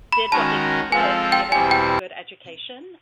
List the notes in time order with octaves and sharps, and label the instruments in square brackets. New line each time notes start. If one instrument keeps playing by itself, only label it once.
[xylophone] B5
[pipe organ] D#3 G#3 C#4 F#4 A#4 [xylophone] A5
[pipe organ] F3 G#3 C4 F4 A4 [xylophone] G#5
[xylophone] G5
[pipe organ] E2 B2 G3 C4 E4 [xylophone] G#5
[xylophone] G5